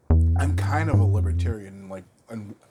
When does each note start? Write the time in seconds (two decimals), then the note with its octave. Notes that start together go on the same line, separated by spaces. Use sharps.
0.10 E2
0.34 F2
0.58 G2
0.82 G#2
0.93 G#2
1.00 G2
1.18 F2
1.27 E2
1.35 F2